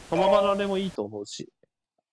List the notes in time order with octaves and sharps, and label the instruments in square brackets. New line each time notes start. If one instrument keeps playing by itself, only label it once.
[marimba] D5 D#5 G5 A#5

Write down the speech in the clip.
玉離れもいいと思うし。